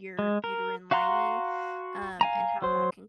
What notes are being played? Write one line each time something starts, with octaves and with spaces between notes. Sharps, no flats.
G#3
A#4
F#4 F5 F#5 A#5 C6
F5 G#5 A#5
F#3 C5